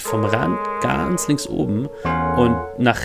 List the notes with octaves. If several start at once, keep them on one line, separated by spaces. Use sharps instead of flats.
G#3 A4 A#4 C#5
E2 C#4 F4 G#4 C5 F#5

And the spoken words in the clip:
vom Rand ganz links oben und nach